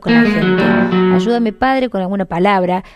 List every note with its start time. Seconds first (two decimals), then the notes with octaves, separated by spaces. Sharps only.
0.09 A#3
0.25 G#3
0.42 F#3
0.58 A#2 F#3 G3
0.92 F#3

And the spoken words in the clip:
con la gente. Ayúdame, Padre, con alguna palabra,